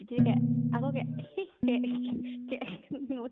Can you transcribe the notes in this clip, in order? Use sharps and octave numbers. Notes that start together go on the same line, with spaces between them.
B2 D#3 A#3 B3
B3